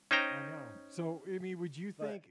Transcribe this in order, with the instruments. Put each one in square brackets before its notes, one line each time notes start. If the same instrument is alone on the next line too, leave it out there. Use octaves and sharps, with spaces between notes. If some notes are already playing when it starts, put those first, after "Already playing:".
[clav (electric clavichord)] C#4 D#4 C5 G5 A#5